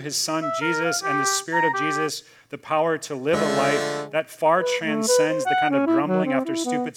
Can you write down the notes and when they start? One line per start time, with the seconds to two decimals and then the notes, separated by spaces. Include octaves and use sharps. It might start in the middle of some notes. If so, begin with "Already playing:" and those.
0.42 E5
0.62 A#4
0.85 F5
1.03 G4
1.53 A#5
1.74 G4
3.33 D3 F3 G#3 A3 E5
4.58 B4
4.82 A3
5.08 B4
5.29 C5
5.45 F#5
5.70 C#4
5.86 E4
6.05 F#3
6.25 C4
6.45 E4
6.65 B3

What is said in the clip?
His Son Jesus and the Spirit of Jesus, the power to live a life that far transcends the kind of grumbling after stupid